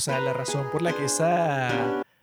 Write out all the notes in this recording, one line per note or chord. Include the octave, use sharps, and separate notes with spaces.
B4 C5 D#5 A#5
G#4
D4 G#4 C5
B3 C#4 D4 G4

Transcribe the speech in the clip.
sea, la razón por la que esa